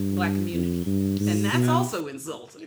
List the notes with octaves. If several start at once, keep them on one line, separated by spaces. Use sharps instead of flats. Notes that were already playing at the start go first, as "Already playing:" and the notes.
Already playing: G2
F2
G2
G#2
B2